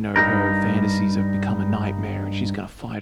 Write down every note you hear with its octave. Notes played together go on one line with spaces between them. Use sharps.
G2 G3 D#4 A#4